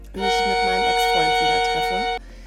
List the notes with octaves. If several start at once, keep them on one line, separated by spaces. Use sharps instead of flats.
A#4 F#5